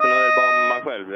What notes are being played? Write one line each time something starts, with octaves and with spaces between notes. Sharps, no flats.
D#5